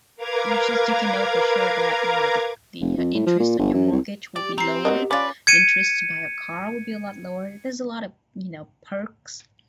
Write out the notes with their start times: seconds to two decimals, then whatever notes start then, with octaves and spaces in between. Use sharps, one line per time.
0.16 A#4 B4 F5 A#5 D6 G#6
2.81 F1
2.98 F2
3.14 A2
3.26 F3
3.40 A#2
3.59 G1
3.74 F#2
3.92 C2
4.36 G4 D5
4.58 C4 G4 A#5 C7
4.85 F#3 A#4 D#5
5.11 C#4 D4 F4 B4 D5 D6 A6
5.47 G#6 C#7 D#7